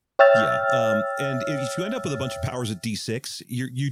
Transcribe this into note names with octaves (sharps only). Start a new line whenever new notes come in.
C#5 E5 G5 E6 F6 A6